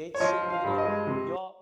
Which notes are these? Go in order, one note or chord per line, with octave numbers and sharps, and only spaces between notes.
C#5
F3 D#5
F3
F5
G2
D#5
G#3
C3